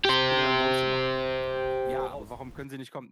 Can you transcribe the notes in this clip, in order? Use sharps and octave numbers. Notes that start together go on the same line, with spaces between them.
G4 C5